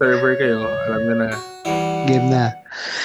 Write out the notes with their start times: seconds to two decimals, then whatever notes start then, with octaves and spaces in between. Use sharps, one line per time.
0.03 C#5
1.32 F#4
1.65 E3 G3 E4 F#5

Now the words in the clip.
server kayo, alam nyo na. Game na.